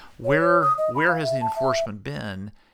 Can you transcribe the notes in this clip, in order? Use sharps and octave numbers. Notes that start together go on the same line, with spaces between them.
C#5
C#5
D#6
D#5
B5
F5
E5
A5
E5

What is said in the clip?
where where has the enforcement been